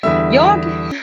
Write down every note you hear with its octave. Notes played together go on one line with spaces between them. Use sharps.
E2 D3 G3 E5